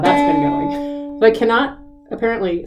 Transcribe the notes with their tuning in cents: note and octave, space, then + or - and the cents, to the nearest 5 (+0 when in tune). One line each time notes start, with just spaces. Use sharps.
D4 -35